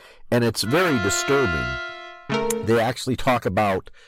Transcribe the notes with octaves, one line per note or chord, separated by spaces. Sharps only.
F4 E5 F6
C#3 A3 A#4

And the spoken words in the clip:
And it's very disturbing. They actually talk about